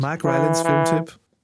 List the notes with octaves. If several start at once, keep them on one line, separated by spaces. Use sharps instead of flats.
E3
E3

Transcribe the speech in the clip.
Mark Rylance Filmtipp,